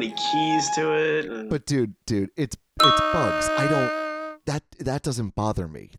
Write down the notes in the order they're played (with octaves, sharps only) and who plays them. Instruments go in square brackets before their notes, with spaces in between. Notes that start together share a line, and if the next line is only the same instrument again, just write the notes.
[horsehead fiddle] G#5
[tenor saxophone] D#4 [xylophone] C#6 E6